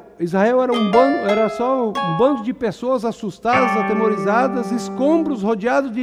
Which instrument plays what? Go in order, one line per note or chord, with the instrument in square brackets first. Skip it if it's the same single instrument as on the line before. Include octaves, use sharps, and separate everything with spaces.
[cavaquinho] G#4 D#5 D6
[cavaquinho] D5 [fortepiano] F5
[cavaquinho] G#4 E5
C#5 G#5
[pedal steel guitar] G3 G4 A4 C#5